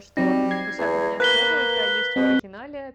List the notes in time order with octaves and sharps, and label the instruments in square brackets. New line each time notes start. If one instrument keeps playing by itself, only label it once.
[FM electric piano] F#3 C4 D#4 [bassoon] G3 [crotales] A#6
[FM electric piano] G#6 C7
[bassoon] E2
[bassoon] A#3 [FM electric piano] B4 F5 [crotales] F#6 B6 G7
[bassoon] B2 [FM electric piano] C4